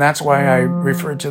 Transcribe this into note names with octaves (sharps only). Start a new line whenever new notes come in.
F3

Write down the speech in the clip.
that's why I refer to